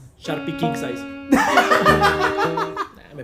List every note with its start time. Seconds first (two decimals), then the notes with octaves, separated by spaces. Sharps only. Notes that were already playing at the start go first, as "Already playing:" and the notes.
0.25 C#4
0.63 A#3
1.47 D#4 G4 D5 G5
1.88 D#2 F#5
2.44 E3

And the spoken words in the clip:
Sharpie King Size. Nah, me